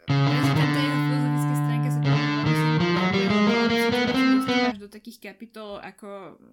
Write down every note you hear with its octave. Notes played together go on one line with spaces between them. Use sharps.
C#3
D3
C#3
D#3
D3
C#3
D3
D#3
F3
F#3
G3
G#3
A#3
A#3
B3
B3
C4
B3